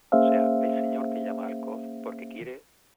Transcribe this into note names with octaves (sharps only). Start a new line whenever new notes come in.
A#3 C#4 G#4 C5 E5 F5